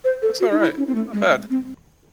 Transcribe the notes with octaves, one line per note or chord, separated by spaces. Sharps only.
C5
A4
F#4
D#4
E4
C#4
C4
A3
G#3
C4